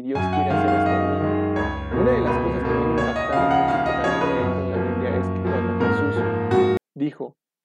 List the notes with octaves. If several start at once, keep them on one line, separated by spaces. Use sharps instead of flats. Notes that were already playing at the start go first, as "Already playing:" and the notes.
F#2 G#5
F#5
D#3 G#3 F5
F5
F#2 D#5
D#3 G#3
C#2 C#5
B2 A#3
C#2 B4
B2 A#3
D#2 C#5
D#5
C#3 F3 F5
F#5
D#2 F5
D#5
C#3 F3 C#5
B4
F#2
F3 A#3
F#2
F3 A#3
G#2 A#4
F3 A#3
G#2 F#4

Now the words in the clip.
Dios quiere hacer esto en mí. Una de las cosas que me han impactado mucho y que también he leído en la Biblia es que cuando Jesús dijo,